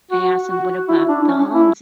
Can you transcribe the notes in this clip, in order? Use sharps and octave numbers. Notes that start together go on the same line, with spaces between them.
F#4
F#4
E4
D4
C#4
E4